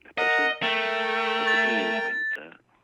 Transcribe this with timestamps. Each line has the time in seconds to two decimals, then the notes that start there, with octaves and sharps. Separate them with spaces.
0.18 A#4 D#5 F#5
0.63 A3 A#4 G5
1.47 A6